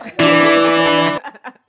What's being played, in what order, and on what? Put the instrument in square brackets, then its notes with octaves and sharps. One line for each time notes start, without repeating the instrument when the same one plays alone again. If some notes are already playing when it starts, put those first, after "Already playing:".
[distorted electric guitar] E3 [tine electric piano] D4 E4 [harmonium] D5